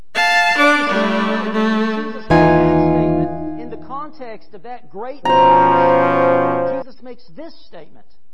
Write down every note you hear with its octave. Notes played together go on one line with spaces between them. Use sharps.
F5 A5
D4 D6
G3 A3
A3
D#2 E3 D#4 F4 G#5
B2 F3 C#4 C5 A#5